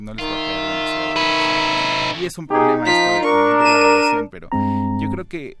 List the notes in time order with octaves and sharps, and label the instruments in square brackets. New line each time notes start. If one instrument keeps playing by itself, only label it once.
[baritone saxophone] D#3 [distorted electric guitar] F4 [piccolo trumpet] E5
[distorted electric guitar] D2 C#4 [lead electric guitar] D#4 B4
[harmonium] D#4 [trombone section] G4 G#4
[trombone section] F3 [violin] F4 B6
[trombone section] D4 [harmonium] A#4 [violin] C#6
[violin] D#7 E7
[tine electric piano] G2 G#3 C4 A#5